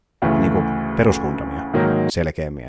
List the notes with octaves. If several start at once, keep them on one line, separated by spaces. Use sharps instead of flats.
D2 C#3 E3 A3
G#2 D#3 F#3 A#3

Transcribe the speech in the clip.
niin kuin peruskundamia selkeämmin.